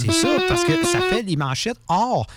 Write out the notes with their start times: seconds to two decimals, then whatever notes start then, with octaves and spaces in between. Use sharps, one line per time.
0.09 E4
0.24 F4
0.38 F#4
0.53 F4
0.69 E4
0.85 F4
1.00 F#4